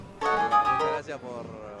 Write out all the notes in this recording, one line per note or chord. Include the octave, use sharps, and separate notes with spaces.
A4 C#5 D#5 F#5
G#4 A4 D5
F4 D5 G#5 D#6
G4 G#5 D#6
A#4 D#5 B5